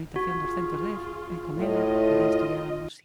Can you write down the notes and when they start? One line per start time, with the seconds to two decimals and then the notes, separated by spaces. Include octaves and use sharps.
0.16 F4 F#4 G#4
1.58 A2 F4 D#5